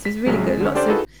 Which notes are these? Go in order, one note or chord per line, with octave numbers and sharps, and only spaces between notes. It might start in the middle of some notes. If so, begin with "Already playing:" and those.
B6
A#1 C#3 F#3 G#3
G#3
D3 C#4
C#4 D4 G4 A4 C5 D5
D#4 F4 F#4 G#4 A4 B4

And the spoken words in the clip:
So it's really good. Lots of